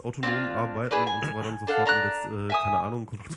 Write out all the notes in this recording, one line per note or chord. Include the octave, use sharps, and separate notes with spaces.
C4 D4 E4 F4
E4 G#4 B4 D5
G#5
D4 A4 F5 F#5
D4 A#5 C6 F#6
E5 G#5 D#6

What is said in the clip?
autonom arbeiten und so weiter und so fort und jetzt, äh, keine Ahnung, Computer.